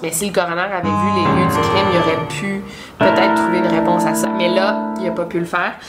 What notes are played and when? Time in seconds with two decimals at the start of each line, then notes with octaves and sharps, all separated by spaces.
0.83 G2 G#3
1.25 E1 A1 C6 C#6
1.55 D4 F4 A#4
2.17 D3
3.01 A3 D4 E4 A#4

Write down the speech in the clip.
Mais si le coroner avait vu les lieux du crime, il aurait pu peut-être trouver une réponse à ça. Mais là, il n'a pas pu le faire.